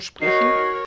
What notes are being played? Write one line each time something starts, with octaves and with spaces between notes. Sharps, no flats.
D#4 F#4 A#4 C#5 C7